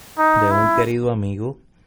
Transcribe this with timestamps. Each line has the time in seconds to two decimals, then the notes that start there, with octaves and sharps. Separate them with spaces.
0.18 D#4
0.51 E4